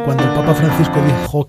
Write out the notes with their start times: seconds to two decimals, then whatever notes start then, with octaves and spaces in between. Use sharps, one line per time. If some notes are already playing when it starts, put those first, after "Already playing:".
Already playing: A#3
0.18 D3 D4
0.44 D2
0.69 F2
0.94 F3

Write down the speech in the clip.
cuando el Papa Francisco dijo